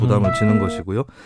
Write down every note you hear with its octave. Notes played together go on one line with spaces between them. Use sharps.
E5
A#3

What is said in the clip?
부담을 지는 것이고요.